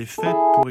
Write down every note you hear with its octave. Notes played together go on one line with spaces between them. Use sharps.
A4
E4 G#4